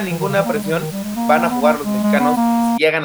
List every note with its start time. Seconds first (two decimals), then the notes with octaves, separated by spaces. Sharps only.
0.10 E3
0.19 D#3
0.28 C#3
0.36 E3
0.45 A#3
0.54 G#3
0.63 G3
0.72 E3
0.80 D#3
0.92 G3
1.04 G#3
1.16 A#3
1.50 B3
1.61 A#3
1.84 G#3
2.03 G#3
2.19 B3
2.37 A#3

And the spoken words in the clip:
ninguna presión van a jugar los mexicanos si llegan